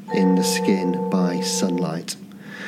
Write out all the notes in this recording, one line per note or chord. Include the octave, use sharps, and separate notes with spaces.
F#3 A#4 B4 A5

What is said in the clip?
in the skin by sunlight.